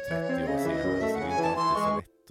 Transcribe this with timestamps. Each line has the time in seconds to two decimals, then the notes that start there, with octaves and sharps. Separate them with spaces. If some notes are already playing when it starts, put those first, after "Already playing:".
Already playing: C#5
0.10 E3
0.28 C4
0.46 C#3 D#5
0.58 E5
0.64 E3 D#5
0.83 F#2
1.01 A3 E5
1.15 C#3 F#5
1.29 G#5
1.37 E3 A5
1.56 E3 C6
1.75 G#3 C#6